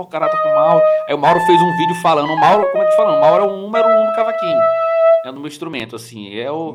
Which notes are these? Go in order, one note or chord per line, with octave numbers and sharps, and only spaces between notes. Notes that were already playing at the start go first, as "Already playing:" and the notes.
E5
D#5
A5
B5
G#5
E5
C#5
D#5
E5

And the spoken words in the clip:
o cara tá com o Mauro. Aí o Mauro fez um vídeo falando, o Mauro, como eu tô te falando, o Mauro é o número um do cavaquinho. É do meu instrumento, assim, é o...